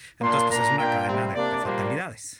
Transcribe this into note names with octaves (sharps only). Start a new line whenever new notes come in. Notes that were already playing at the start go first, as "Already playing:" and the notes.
A#2 A#3 D4 C6
A#2 A#3 D4 A#5
A#2 A#3 D4 G5
C3 G3 C4
C3 A#3 D4 D5
A#2 G3 A#3 D4 C5